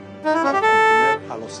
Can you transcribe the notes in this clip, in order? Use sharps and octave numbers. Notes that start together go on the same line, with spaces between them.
D#4
E4
C#4
G4
A4